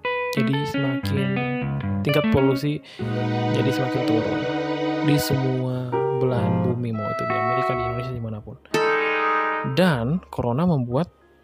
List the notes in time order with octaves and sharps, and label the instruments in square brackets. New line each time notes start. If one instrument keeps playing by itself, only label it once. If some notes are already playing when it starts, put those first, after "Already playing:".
[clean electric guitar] B4
A3
A4
C#4
G2
G3
B3
C#2
G2
D5
A3
C#4
[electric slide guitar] A#2 G#3 F#4 [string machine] D#4 B4 F#5
[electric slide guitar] D3 A4 D5
[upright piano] G4 A#4
[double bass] G#2 F3
[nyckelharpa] E5
[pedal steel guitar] F#4
[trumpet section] G3 G#3 D#4 [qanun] A4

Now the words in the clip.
jadi semakin tingkat polusi jadi semakin turun di semua belahan bumi mau itu di Amerika di Indonesia di mana pun. Dan corona membuat